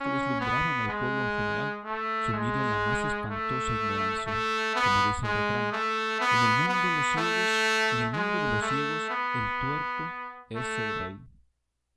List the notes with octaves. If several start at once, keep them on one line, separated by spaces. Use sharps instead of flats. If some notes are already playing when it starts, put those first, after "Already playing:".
Already playing: C#4
B3
G#3
A3
G#3
A3
A3
B3
G#3
A3
B3
B3
A3
G#3
A3
B3
A3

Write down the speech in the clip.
que deslumbraban al pueblo en general, sumido en la más espantosa ignorancia. Como dice el refrán, en el mundo los ciegos, en el mundo de los ciegos, el tuerto es el rey.